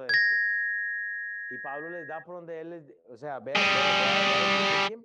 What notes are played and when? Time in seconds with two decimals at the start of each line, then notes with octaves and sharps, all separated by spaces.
0.09 G#6 A#6
3.56 G3 G#4